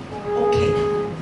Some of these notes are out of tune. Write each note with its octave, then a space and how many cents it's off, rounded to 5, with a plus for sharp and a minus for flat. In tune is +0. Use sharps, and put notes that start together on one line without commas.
G#4 -5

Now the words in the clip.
Ok,